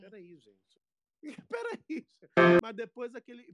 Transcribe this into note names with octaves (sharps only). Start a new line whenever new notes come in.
C3 F3